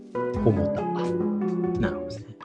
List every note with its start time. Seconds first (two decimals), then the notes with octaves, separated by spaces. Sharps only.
0.14 B2 B4
0.36 G#3
0.47 C#3
0.57 D4
0.78 F3 G#4
0.99 B4
1.20 G#3
1.41 F3 F#4
1.64 F#4
1.84 C#5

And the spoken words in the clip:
思った。なるほどですね。